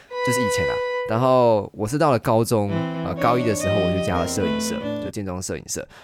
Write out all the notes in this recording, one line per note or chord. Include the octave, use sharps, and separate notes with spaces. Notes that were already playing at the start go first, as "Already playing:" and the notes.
B4 B5
E3 C4
D4 D#4 C#5
F3 G4 D#5
E2 C4 A#4
A3 B4
A2 D4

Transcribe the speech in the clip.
就是以前啊，然后我是到了高中，呃，高一的时候我就加了摄影社，就建中摄影社，